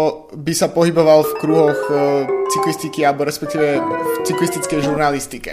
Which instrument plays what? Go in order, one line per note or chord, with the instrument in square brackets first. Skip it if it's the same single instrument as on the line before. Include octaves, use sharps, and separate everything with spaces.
[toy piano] A4
A#5
G#4
C5
B5
G5
F#5
G4
C6
G5
[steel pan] D5
F#5
E4
B4
A#4
F#4
B5
F5
C#5
C#4